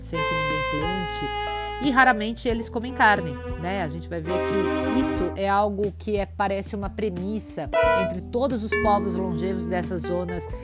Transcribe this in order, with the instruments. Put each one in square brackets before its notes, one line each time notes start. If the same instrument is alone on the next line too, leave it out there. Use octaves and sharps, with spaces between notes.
[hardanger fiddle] C5
G#4
[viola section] B3
C4 D#4 G4
[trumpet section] A#4 B4 [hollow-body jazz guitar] E5
[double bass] A#3 [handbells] G#4